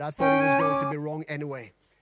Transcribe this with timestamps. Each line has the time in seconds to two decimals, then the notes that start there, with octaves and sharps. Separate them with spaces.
0.20 C#4 G5
0.40 G#5
0.60 D6